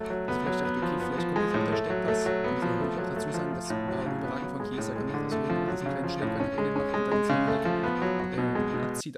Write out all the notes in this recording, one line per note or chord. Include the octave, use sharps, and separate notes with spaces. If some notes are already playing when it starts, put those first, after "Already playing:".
Already playing: F#3 A3
F#3
B3
F#3
B3
F3
B3
F3
G#3
A2
A3
F#3
A3
F#3
B3
F3
A3
F#3
A3
F3
F3
A2
F#3
C#3
B3
F#3
G#3
A2
G#3
D3
A3
F3
F#3
C#3
F3
A2
C#4
G#3
C#4
G#3
G#3
C#3
A3
F3
B3
F#3
F#3
B2
G#3
B2